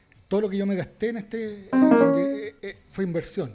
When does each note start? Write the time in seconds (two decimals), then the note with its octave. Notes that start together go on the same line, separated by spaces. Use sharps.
1.73 C4
1.82 D#4
1.91 A#3
2.00 C#4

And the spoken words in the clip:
todo lo que yo me gasté en este eh, en eh, eh, fue inversión.